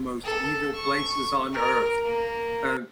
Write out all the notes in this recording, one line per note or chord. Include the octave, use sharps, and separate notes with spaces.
A4
C#6
A#4
A#3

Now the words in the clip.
most evil places on earth. Uh,